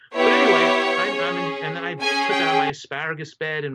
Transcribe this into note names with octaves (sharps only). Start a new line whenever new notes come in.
B3 E4 G4 C#5
C#4 G#4
C#4 G#4 G#5
G5